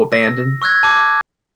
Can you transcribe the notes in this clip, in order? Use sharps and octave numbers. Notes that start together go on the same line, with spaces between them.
E6 A#6
C#6 E6 F#6 G#6 A#6
A5 D6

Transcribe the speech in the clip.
abandoned?